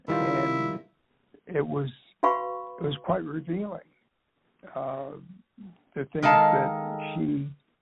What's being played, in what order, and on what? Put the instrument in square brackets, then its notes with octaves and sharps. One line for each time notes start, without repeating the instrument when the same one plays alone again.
[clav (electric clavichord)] D#3 G3 F4 [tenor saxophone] E4
[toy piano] F#4 B4 F5 B5 C#6
[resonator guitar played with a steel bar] D#3 G#3 A4 F5 A5